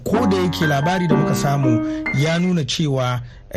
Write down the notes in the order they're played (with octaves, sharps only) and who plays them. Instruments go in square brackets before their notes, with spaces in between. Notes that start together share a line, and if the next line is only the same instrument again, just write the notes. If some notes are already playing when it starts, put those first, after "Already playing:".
[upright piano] F#2
G6
A5
C2
D#4
C7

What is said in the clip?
Ko da yake labari da muka samu ya nuna cewa